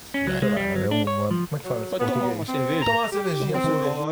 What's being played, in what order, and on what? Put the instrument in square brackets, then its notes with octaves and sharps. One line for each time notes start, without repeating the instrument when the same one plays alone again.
[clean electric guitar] C#4
F#3
G#3
G3
F#3
D4
C#5
F3
[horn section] F#3
B3
C4
A#5
G4
C4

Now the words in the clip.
Já sei era. lá, é uma. Como é que fala esse Pode tomar português? uma cerveja? Tomar uma cervejinha Tomar uma por cervejinha.